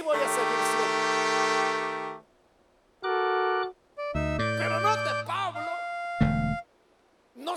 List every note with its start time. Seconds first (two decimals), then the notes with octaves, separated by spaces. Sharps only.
0.13 D#3 A3 G4
3.04 F#4 A4 A#4 D6 F#6
3.98 D5
4.15 D2 D#4 E5 E6
4.39 A2 D5 D6 G6
5.55 F5
6.21 E1 D3 A3